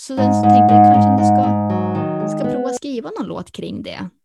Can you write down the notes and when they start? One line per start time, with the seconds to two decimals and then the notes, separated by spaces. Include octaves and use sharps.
0.17 G#2
0.43 G#2
0.69 G#2
0.94 G#2
1.18 G#2
1.43 G#2
1.70 F#3
1.95 D#3
2.20 G#3
2.44 B3